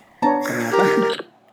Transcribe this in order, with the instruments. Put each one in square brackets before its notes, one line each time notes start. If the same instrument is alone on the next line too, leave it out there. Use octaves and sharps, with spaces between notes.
[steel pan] B3 D4 C#5 [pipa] A5 A#5
[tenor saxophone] G4 [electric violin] A#4